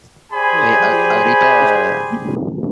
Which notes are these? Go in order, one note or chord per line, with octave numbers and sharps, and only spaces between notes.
G4 G#4 C5 D5 G#5 B5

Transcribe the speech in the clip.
Oye, a- ahorita,